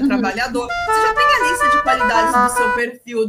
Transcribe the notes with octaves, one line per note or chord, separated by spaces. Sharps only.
F5
A4
D5
B4
D5
E5
B4
E4
B3
B4